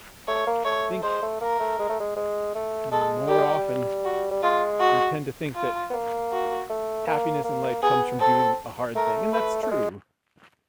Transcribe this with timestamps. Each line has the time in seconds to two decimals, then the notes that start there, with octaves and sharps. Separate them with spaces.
0.28 A3 C#5
0.47 A#3
0.65 A3 C#5
1.02 G#3 C5
1.22 A3
1.41 A#3 A#4
1.60 A3
1.79 G#3
1.89 A3
2.00 G#3
2.16 G#3
2.55 A3
2.91 G#3 A4
3.29 G3 G4
3.38 G#3
3.45 G3
4.05 F#4
4.31 G3
4.43 G#3 F4
4.80 F#4
5.56 F4
5.90 B3
5.93 A#3
6.32 F#4
6.70 A3
7.07 A#3
7.44 A#3
7.82 B3 G#4
8.20 C4 A4
8.96 A3 A#4
9.33 B4
9.63 A3
9.71 G#3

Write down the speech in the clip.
I think, you know, more often we tend to think that happiness in life comes from doing a hard thing, and that's true.